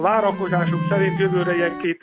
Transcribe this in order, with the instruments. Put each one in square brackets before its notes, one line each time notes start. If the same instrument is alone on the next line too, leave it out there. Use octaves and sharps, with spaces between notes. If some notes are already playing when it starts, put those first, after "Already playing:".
Already playing: [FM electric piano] A3
G3
[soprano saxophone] A4
[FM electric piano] F#3 [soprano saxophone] C5
[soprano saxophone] B4
[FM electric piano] E3
[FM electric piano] D3 [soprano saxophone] C5
[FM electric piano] E3 [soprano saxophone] A4
[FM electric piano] G3 [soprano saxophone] G4
[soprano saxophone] F#4
[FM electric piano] D4